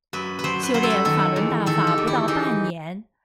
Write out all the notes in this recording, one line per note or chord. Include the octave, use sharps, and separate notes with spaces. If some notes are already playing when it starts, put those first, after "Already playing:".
F#2 B4
B4
F#2 C5
B4
F#3 C5
A4
B4
D#3 A4
E2
D#3 A4
G4
E2
E4
E3 D#4